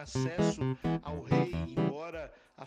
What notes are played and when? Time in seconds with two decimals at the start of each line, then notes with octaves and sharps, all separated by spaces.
0.15 C3
0.38 E3 G#3 B3
0.61 C3
0.84 E3 G#3 B3
1.07 E2
1.31 C#3 E3 G3 B3
1.53 E2
1.77 C#3 E3 G3 B3